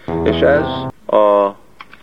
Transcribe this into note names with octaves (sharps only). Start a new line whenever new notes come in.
E2
G#3
C3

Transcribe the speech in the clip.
és ez a,